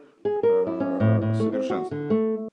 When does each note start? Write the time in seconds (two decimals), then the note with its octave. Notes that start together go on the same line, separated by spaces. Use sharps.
0.25 G#4
0.43 A#4
0.67 E4
0.80 C#4
1.00 A2
1.22 A2
1.40 A3
1.52 C4
1.70 F#4
1.91 D3
2.10 A3